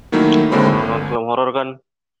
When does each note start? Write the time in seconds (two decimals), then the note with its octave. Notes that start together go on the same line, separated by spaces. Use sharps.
0.12 D#3 F#3 A3 A#3 D#4 E4
0.51 D3 G#3 A#3 C4 B5
0.73 G1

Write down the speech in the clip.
hmm. kalau nonton film horor kan